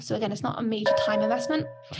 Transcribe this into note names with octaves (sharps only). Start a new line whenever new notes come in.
C#5 D#5 E5 B5 A6